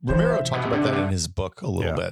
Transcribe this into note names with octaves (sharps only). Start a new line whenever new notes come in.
E3 C5
C5
E5
A2
B2
C3
D3
C3
D3